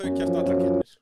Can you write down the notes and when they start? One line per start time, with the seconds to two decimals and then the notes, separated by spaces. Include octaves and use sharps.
0.03 F#2
0.25 F3
0.46 F#2